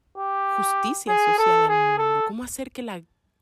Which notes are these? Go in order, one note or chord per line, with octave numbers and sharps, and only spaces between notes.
G4
G#4
A4
G#4
A4